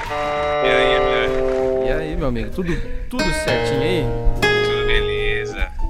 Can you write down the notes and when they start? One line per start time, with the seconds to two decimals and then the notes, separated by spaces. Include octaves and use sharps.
0.10 D3
0.62 C3
3.19 D#4
3.48 A#2
4.42 G#4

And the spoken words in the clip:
E aí, mulher? E aí, meu amigo, tudo, tudo certinho aí? Tudo beleza?